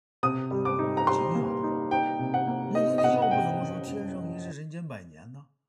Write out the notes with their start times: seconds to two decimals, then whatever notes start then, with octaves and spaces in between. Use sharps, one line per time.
0.23 C3 D#6
0.51 G3
0.65 D6
0.79 D#4
0.97 A#5
1.07 G3 C6
1.35 A#3
1.63 D#4
1.91 D#4 G5
2.19 C3
2.34 F#5
2.47 A#3
2.75 D#4 D#5
2.98 D#5
3.03 C3 F#5
3.22 F#5
3.31 C3 G5
3.59 F#2
3.88 F#2
4.15 F#2